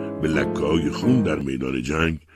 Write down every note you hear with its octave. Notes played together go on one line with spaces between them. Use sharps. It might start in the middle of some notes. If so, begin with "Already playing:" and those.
Already playing: G#2 E3 G#3 C#4 E4
G#2 F3 A3
G#2 D#3 G#3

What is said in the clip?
به لکه های خون در میدان جنگ